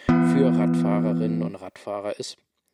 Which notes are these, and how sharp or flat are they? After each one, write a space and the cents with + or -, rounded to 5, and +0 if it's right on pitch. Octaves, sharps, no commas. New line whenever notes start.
E3 +45 B3 +0